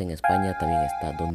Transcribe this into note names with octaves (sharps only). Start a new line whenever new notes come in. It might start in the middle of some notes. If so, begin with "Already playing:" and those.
F5 G5 G#5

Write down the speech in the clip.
en España también está Don